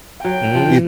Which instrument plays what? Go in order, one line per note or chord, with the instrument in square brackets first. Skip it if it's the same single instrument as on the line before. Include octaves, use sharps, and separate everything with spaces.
[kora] F#3 [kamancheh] G5
[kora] F3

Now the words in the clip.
Y Mm.